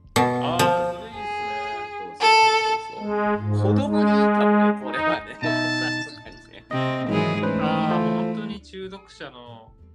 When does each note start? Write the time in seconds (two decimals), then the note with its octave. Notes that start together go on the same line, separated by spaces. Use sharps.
0.16 B2
0.59 F3
1.15 G#4
2.19 A4
2.99 G#3
3.37 G#2
3.82 G#3
4.83 D#4
5.42 B2 D#4 E5 A5
6.71 C3 C4 D#5
7.08 G#2 D#3 E3 F#3 G#3 G#4
7.43 E3 A3 C#4 B4 C5
7.90 F4 A4 C5